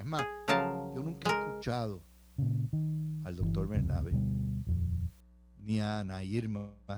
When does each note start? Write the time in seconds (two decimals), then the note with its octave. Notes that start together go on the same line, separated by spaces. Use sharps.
0.19 G#4
0.48 C#3 F3 F#3 A#4 F5 A5
1.25 G#3 A#4
2.38 A#2 C#3
2.73 D#3
3.40 G1 C3 E3
3.74 E1 C#2 F#2 C3
4.11 D2 B2 G3
4.67 D#1 F2